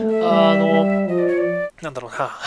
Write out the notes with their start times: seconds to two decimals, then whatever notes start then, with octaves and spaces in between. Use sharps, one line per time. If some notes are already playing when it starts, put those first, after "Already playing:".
Already playing: A3
0.10 E5
0.29 G3
0.69 G3
1.08 F3 D#5
1.19 D5
1.27 C#5
1.38 D5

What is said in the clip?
あの、なんだろうな、